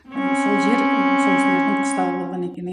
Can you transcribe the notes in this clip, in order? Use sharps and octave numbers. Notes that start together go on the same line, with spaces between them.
C4 C#4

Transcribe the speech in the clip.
Э, сол жер э, сол кісілердің қыстауы болған екен.